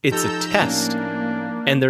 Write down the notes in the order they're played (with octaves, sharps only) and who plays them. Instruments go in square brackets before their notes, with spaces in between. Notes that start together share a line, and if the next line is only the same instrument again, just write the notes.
[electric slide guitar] F3 D#4 [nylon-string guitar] G4 [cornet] A4 [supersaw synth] A#5 E6 G6
[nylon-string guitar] A2 C#4 [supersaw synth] A#3 [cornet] D4